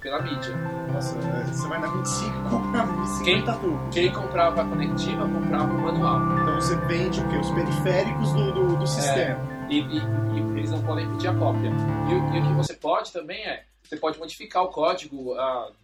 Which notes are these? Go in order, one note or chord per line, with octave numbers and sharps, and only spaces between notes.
A6
G6
C3 E6
C4
A6
E3
A5
C3
C3 G5
C4
E3 A5
C3
D4 C6
A5
G3 C6
D6
C3
E6
C2
D4 E6
G3
C6
C3
D6
C2
A5
C2 C6
A3
C3
C2
C2
A3
C3
C2
D4 A5
G3
E3
C3
D4 G5
G3
E3 G5
C3
C6
C2 A5
E3
D6
C3
C2
A6
C2 G6
E3
C3 A6
C2
D2 G6
C4
D3 C6
D2
D2 A5
C4
D3 C5
D5
D2
D5
C3 C5
C4
A3 E5
C3
C3 G5
C4
A6
A3
C3
A2 A6
D4
A3
A2
A2
D4
A3
A2
C4
A3
D3 A5
D2
C4 G5
A3
D3 G5